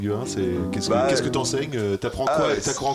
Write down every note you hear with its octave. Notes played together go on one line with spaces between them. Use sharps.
G3
G1
B3
F#2
G3
E2
F#4
B2
E2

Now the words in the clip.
du vin C'est qu'est-ce Bah, que qu'est-ce que t'enseignes Euh, T'apprends ah, quoi ouais, T'apprends